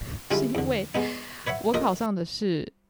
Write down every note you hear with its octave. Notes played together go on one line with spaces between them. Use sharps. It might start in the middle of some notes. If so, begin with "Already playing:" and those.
D3 G3 G#3 E4 F4
E2 D3
G#3 B3 D#4
B4 C#5 E5 F#5
A#3 F4 A4 A#4 D#5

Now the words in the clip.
是因为我考上的是